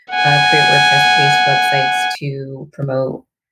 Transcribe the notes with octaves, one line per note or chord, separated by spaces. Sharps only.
F#5 G#5